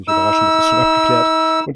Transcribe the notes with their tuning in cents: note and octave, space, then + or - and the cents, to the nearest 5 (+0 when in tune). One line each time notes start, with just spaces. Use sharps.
D#4 +45 E6 +0